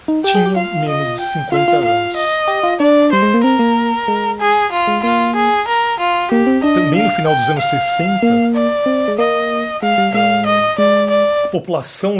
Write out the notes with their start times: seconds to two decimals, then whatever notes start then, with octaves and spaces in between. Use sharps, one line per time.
0.08 D#4
0.24 G4 G5
0.35 G#4
0.46 G4
0.56 F4 F5
0.88 D#5
1.20 G5
1.52 F4 F5
1.68 F4
1.84 F5
2.16 D#5
2.48 G4
2.63 F4
2.80 D4 D5
3.12 G3 C5
3.23 G#3
3.34 A#3
3.44 C4 A#4
3.59 A#3
4.08 G#3
4.40 G#4
4.72 F4
4.87 G#3
5.03 A#3 F4
5.35 G#4
5.68 A#4
5.99 F4
6.31 A#3 G4
6.47 C4
6.63 D4 D#5
6.95 F5
7.27 G5
7.59 F5
8.23 A#3
8.54 D5
8.86 C4
9.08 G#3
9.18 A#3 D#5
9.82 G#3 F5
9.98 G3
10.14 G#3 F5
10.46 D#5
10.78 G#3 D5
11.10 D5